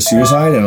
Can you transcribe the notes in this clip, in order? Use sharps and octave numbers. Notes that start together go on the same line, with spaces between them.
E5
G#5
D5
D6